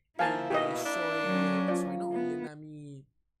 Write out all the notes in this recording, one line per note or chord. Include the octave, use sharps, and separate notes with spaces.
F3 A#3 E4 F5 G#5 A5
B2 G4 D#5
D4
F#3 C#4
F3 D5
B3 E4